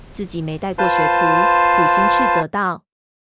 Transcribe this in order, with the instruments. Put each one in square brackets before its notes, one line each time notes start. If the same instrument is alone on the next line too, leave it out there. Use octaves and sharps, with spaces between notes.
[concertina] F4 B4 C5 A5 C6